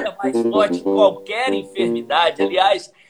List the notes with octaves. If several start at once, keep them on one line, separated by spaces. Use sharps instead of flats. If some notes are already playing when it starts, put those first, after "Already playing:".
C3
A#2
A#2
G2
F2
G2
G2
A#2
G2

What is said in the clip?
Deus é mais forte que qualquer enfermidade. Aliás,